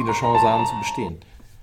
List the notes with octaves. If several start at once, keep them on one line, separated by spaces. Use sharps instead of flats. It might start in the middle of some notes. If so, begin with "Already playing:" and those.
Already playing: C6 C#6
A#5
A#5
A5
A#5